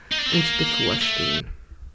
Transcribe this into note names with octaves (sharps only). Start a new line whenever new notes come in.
D#4
D4
C4
A#3
A3